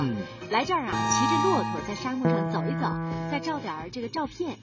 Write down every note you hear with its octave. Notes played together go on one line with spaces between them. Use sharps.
A2 G#5 A#5 D6
E3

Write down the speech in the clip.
嗯，来这儿啊，骑着骆驼在沙漠上走一走，再照点这个照片。